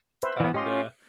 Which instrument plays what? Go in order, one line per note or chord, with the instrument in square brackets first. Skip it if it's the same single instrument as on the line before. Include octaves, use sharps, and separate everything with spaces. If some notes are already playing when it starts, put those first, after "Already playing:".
[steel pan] B4 C5 E5
[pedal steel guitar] E3 B3
[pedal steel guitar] C#4 F4 [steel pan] G4 D#5 C6